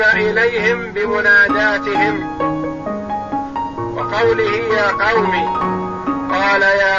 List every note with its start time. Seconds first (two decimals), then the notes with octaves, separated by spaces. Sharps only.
0.13 F#3
0.58 F#3
1.04 A#3
1.49 C#4 D#6
1.95 D#3 G#5
2.40 D#3 C#5
2.64 C#5
2.86 G#3 D#5
3.10 G#5
3.32 C#4 G#5
3.56 A#5
3.77 A#2 C#6
4.01 D#6
4.24 A#2
4.47 D#6
4.70 A#3 C#6
4.92 C#6
5.15 F#3 C#6
5.25 A#5
5.36 G#5
5.47 A#5
5.55 D#6
5.61 F#3 C#6
6.07 C#4 D#6
6.29 C#6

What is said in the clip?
إليهم بمناداتهم. وقوله يا قوم قال يا